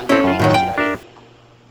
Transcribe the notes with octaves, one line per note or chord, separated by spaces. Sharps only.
C4 C#4 E4 A4
F#2 F4
A2 D#3 F#3
G5
D4 A#4 E5